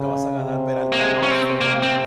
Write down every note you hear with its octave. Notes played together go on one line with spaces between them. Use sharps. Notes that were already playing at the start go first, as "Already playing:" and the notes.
Already playing: C#3
C3
A#3
G#3
C#4
C4
C3 A#3
C4